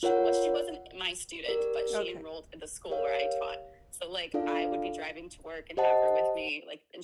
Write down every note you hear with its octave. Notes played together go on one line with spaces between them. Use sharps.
F4 A#4 C#5 F#5
G4 A#4 D5
G4 A#4 C#5 F5
D4 F4 A4 D5 F5
G4 C5 D#5 F#5 A5